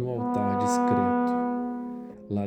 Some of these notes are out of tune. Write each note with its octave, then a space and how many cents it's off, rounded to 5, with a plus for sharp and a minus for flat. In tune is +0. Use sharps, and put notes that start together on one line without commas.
B3 -15